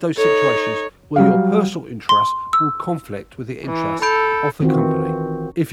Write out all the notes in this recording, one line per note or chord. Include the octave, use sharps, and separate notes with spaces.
D#4 A4 C#5
F#3 G3 F5
C6
E6
E3
A4 B5 G6 D7
D#3 E3 C4 F4 F#4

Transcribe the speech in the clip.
those situations where your personal interests will conflict with the interests of the company. If